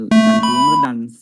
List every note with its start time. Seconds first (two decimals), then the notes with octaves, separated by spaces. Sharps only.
0.11 A3
0.43 B5